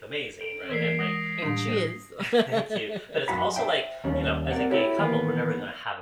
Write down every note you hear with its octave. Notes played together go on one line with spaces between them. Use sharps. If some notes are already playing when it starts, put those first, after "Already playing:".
A4 D7
E3 A#4 G#6 B6 C7
G#3 D#6 A#6
A2 G3 D4
F#2 F#4 F#5 B5
C5 E5 G5
D#2 G3 C#4
C4 A#4 D5 F#5
E4 F#4 G4 A4 C#5
D#3 E3 A#3 B3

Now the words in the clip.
amazing, right? And Mhm. like And she Yeah. is. thank you, but it's also like you know, as a gay couple, we're never going to have